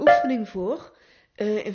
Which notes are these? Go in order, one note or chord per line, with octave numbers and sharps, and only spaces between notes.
D5 F5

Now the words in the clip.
oefening voor. Uh, in